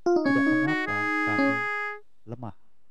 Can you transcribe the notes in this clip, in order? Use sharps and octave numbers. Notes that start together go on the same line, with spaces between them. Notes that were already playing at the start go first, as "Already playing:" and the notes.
F4
D#4
C#4 C#5
D#4
F#4
G#4
C#4